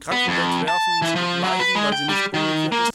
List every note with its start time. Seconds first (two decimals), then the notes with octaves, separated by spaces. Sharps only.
0.12 B3
0.28 F2
0.68 A5
1.02 E3
1.16 F3
1.44 F#3
1.60 B4
1.75 G#3
1.92 G5
2.09 G3
2.34 D#3
2.72 A#3